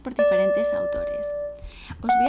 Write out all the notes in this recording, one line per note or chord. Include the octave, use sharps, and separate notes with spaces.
D5
F#5